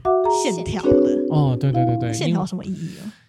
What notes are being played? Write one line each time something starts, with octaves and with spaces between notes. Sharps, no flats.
F#4 E5 F#5 D6
G#4 A#5
C4 D4 F#4 G#4 B4 C#5
E4 F5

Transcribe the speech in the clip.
线条的，哦，对对对对，线条有什么意义啊？